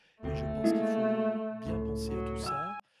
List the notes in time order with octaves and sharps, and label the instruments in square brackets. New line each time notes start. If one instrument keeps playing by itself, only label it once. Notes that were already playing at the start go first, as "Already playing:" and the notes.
[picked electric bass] F#1 D2 C4 [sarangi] A3
[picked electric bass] G#3 A#3 [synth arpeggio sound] E4
[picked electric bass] C#2 A2
[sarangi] F#3
[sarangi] G#5 [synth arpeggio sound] E6